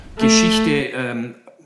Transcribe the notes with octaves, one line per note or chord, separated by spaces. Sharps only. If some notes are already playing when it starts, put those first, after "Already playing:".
A3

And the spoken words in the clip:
Geschichte ähm,